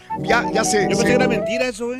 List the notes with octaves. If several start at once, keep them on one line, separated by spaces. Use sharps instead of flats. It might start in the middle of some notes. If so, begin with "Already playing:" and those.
D#2 D#3 F#3 A5
G5
A5
G5
F#5
E2 D#3 G3 D#4 A4
D#5
E5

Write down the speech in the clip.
Ya, ya se. Yo pensé se- que era mentira eso, güey.